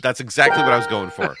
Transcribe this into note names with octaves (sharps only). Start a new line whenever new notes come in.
A#4 G5